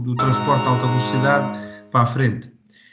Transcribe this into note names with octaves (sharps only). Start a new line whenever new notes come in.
G#2 G#3 F#4 A#5 E6